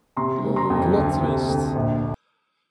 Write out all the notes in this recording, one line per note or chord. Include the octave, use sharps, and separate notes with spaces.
C3 A#5 C6
F#1
A#5 C6
F2
D2
C3
D2
A#1